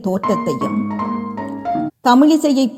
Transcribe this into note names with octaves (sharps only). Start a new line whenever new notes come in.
A#3 C6
G#2 C#6
A#5
A#3 C6
C#4 A#5
F5
D#3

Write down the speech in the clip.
தோற்றத்தையும் தமிழிசையை